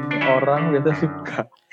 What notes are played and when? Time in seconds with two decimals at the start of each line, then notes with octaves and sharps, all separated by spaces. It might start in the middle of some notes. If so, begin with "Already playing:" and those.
Already playing: D3
0.11 D4
0.21 F#3 C#4 E4
0.56 D3
0.90 F#2